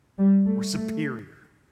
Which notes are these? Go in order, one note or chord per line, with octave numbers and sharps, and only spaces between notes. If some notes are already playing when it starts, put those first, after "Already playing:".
G3
A3
A3